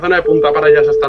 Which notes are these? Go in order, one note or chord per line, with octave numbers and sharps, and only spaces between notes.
A4
A4